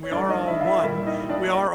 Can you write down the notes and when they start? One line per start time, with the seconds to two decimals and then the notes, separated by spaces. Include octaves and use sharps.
0.03 C#5
0.11 G2 E3 A3 D4 D5
0.29 D#4 D#5
0.47 E4 E5
0.61 F5
0.65 E4 E5
0.83 A#2 G3 A#3 E4 E5
1.06 D#4 D#5
1.29 D4 D5